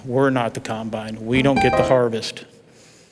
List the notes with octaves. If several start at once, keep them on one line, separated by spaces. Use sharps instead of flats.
D1 B1 A3
G1 D#2 G5
E4 C5 D#5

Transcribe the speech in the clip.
We're not the combine. We don't get the harvest,